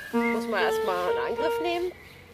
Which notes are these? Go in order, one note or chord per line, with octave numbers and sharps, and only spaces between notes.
A#3
A4
A#4
A#4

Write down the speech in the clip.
Muss man erstmal einen Angriff nehmen.